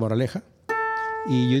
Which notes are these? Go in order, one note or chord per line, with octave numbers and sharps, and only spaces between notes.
A4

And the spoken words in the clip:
moraleja. Y yo